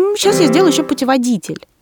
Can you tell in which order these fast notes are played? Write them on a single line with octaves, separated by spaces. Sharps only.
G3 C4 E3